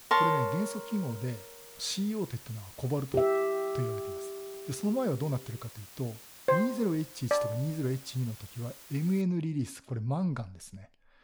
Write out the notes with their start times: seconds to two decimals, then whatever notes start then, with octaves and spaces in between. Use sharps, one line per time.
0.11 A#4 C#5 A5 C6
3.14 G4 E5
6.48 C5
7.31 D5